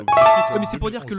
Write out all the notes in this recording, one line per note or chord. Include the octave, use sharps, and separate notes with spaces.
E5 G#5 A5 C#6 D6